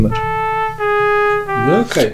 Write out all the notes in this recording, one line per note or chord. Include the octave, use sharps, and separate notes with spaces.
A4
G#4
G4